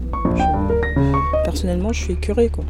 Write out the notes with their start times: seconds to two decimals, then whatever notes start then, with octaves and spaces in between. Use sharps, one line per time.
0.13 C#6
0.25 A#1
0.40 G5
0.54 G2
0.70 A#4
0.83 A#6
0.96 C#3
1.14 C#6
1.33 D#5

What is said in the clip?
je, personnellement, je suis écœurée, quoi.